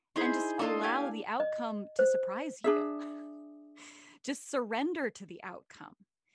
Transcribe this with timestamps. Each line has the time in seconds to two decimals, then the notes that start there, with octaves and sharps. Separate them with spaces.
0.16 D#4 E4 G#4 C5 B5 C6
0.59 A#3 D4 F4 A4 D#5
0.83 G4 F5 G#5
1.40 D#5
1.99 C5
2.64 D4 G#4 E5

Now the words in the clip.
and just allow the outcome to surprise you. just surrender to the outcome.